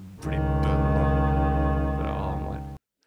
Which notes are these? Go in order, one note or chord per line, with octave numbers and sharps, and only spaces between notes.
C#2 D#3